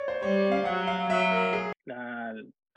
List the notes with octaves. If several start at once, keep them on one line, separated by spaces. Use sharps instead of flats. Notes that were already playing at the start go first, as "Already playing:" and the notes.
Already playing: C#5 D5
C5
G3 C#5
F5
F#3 F#5
F5
F#3 E5
A#4
G#4